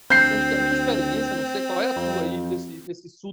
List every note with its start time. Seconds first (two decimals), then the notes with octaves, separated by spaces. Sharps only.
0.10 D2 C4 G6 C7
1.96 F2